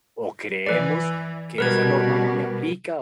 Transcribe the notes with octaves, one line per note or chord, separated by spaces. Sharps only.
E3 B4 D5
B2 G3 A#4 B4 G#6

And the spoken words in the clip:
o creemos que esa norma no me aplica